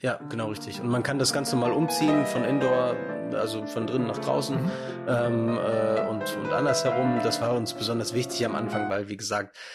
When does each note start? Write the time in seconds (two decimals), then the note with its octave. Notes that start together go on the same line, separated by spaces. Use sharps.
0.20 D3
0.39 D3
0.56 A#3
0.74 G3
0.92 G3
1.10 D3
1.29 A#3
1.47 A#3
1.64 E3 A5
1.82 B3
1.88 G#5
2.01 G3
2.08 D#5
2.13 E5
2.18 G3
2.36 E3 D5
2.55 E3
2.60 C5
2.72 E3 C#5
2.91 B3
3.08 A3 D5
3.27 D4
3.45 A3
3.62 D4
3.80 F3
3.99 C#3
4.16 A3
4.34 A3
4.52 C3
4.70 C3
4.88 F3
5.07 G#3
5.24 C3 D5
5.42 F3
5.48 D#5
5.60 G#3
5.72 D5
5.78 G#3
5.97 G3 E5
6.15 D#3
6.21 C5
6.32 D#3
6.45 B4
6.49 D#3
6.68 D#3 E5
6.86 A#3 E5
6.92 F5
7.05 D4
7.16 E5
7.23 D#3
7.40 C#4
7.59 A#2
7.75 C#4
7.94 F3
8.12 C#4
8.29 A#2
8.48 G#3
8.66 A#2
8.73 F#5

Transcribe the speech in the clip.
Ja, genau, richtig. Und man kann das Ganze mal umziehen von Indoor, also von drinnen nach draußen mhm. ähm, äh, und, und andersherum. Das war uns besonders wichtig am Anfang, weil, wie gesagt,